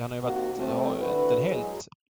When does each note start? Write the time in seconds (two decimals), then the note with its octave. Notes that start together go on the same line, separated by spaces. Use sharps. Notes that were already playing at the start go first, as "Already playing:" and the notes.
0.22 C3 D#3 A#3 F#4
0.57 A2 C3 A3 C4
1.00 D3 E3 F#4 B4
1.49 F#3 G#3 G#4